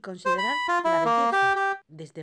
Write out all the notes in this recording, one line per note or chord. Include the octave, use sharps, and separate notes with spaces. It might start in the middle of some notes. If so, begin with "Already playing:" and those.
C5
B5
F4
E4
A#3
G4
G4